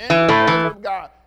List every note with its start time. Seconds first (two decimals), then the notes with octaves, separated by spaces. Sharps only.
0.10 E3
0.29 A2 A3
0.47 E3